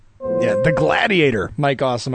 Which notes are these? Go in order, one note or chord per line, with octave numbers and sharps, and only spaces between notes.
A2 F3 G#3 B3 C5